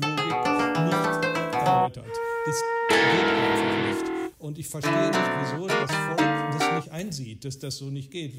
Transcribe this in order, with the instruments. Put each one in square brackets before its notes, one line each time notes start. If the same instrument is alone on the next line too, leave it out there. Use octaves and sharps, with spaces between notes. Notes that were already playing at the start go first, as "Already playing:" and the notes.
[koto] A4
G#4
B2
D4
A#3
E3
G3
A3
C5
E4
B2
F#3
[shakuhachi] A#4
[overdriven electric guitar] G#2 B3 [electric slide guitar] E4 F#4 [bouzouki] A4 G#5
[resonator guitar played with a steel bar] D3 E3 E4
B2 F#3 A3 C4 D4
G3 G#3 A#3 F#4
D#3 G3
D3 A#3 D#4 F5
C4 D4 G4 A#4 F#5